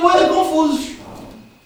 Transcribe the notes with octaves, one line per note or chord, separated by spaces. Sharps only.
E4 G4 C5 D5 D#5